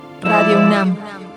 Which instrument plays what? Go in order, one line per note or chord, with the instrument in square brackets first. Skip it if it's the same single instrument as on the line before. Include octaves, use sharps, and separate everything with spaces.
[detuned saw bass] F3 [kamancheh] E4 D5 [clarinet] E6